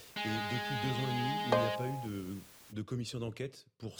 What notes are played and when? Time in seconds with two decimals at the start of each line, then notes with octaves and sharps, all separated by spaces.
0.16 G#3 G#5
1.52 C5 D#5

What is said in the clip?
et depuis deux ans et demi, il n'y a pas eu de commission d'enquête pour